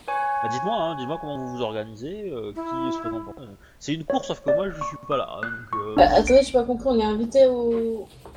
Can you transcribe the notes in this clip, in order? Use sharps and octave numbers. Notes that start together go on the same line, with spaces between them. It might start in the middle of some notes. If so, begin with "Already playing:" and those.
B4 C#5 G#5 C#6
E4
C#5
D5
C#6
D#6
F#6
C#6
D4
D7